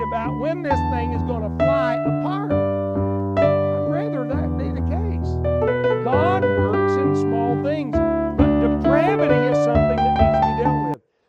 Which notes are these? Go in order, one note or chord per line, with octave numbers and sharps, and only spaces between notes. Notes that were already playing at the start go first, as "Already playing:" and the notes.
Already playing: D2 B5
D3
E2 A5
E2
D3 E5
D3
G2 D5
G2
E5
D3 D5
D3
E2
E2
B2
D5
A4
B2 B4
B4
A4
G2 B4
B4
G2
G4
D3
D3
D2 E4
D2 D4
D3 E4
A4
D5
D3 B4
D5
D2 E5
G5
G5
D2 E5
G5
A5
D3 A5